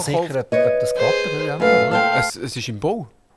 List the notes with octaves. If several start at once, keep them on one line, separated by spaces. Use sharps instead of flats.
B4 C#5 D#5
G#4 C5
F#2 A3 B4 F5
A4 C5 F5 G5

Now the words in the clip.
sicher, ob, ob das klappt in dem Fall, oder? Es, es ist im Bau.